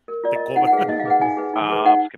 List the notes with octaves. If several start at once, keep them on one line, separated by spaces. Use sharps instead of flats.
A#4
F4 D5
D#5
A#4
D#4 F#5
F#5
G#4 B4 F5
D#4 D#5
F5
G#4 B4 F#5
D#4 G#5
G#4 B4
D#4
G#4 B4
D#4 F#5